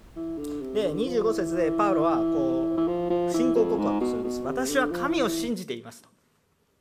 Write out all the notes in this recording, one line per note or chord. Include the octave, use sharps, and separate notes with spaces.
E3
D3
C3
D3
F3
E3
E3
F3
F3
E3
F2
G#2
B2
B2
C3
D3
F3
E3
E3